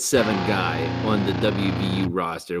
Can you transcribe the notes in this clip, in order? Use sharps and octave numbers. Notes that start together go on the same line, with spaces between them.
F2 A#2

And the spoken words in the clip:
seven guy on the WVU roster.